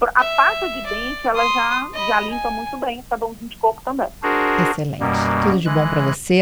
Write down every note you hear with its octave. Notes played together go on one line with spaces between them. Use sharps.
E5
D5
C6 D#6
D#5 B5
G#5
D4 F#4 G#4 A#4 C5
F#2 B2 G3 A#3
E3 G#3 F#6